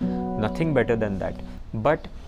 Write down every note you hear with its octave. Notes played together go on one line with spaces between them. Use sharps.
F#3 B3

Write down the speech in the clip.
nothing better than that but